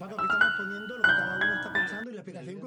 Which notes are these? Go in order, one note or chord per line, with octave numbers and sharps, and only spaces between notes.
E6
F6
F#6
F#6
G6
G#6
A6